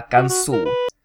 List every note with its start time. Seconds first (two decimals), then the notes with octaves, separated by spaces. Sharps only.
0.17 F#4
0.29 F#4
0.52 A#4
0.65 B4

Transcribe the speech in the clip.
к концу.